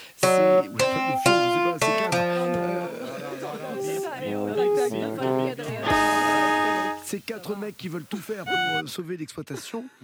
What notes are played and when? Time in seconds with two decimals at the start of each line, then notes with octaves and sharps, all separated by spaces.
0.23 F#3
0.79 C4
1.26 F4
1.82 A3
2.12 F3
3.75 G4
4.25 G#2
4.55 G#4
4.91 A2
5.20 C3
5.83 D#4 G#4
8.48 F#5